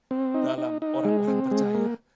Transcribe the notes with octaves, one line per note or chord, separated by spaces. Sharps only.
C4
D#4
D#4
D#4
G#3
C4
G#3
A#3